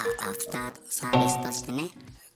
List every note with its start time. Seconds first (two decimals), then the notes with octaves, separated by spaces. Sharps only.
0.05 A#4
1.13 B2 D#5 F#5 A5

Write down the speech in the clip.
あ、アフターサービスとしてね、